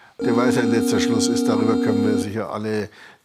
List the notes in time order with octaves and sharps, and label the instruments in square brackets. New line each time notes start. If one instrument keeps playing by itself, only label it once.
[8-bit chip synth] B3 C#4 A#4